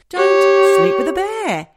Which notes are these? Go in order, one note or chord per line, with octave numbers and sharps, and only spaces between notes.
G4 C#5